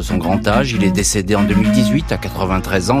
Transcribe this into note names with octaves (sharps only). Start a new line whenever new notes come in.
G#3
B3
A3
G#3
F#3
G#3
F#3
G#3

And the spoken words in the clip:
son grand âge. Il est décédé en 2018 à 93 ans.